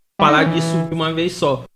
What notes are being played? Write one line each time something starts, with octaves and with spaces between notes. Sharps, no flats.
G3
D#4
C#4
E3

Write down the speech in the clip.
falar disso de uma vez só.